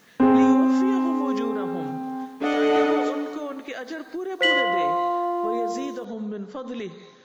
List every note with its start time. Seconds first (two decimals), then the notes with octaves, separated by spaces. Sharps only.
0.20 C4 G#4
2.41 D4 A4 D#5 F#5
4.41 F4 C5 B6 F#7